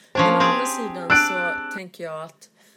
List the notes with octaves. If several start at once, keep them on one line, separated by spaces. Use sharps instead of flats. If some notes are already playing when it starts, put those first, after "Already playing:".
F3 C#4 D4 C5
C4 G4 G#4
D4 D5 E6 F#6 D7